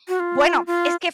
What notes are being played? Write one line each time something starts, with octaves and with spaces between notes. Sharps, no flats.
F#4
F4
F4